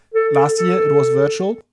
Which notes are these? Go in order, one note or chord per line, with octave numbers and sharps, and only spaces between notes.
A4
A4
A4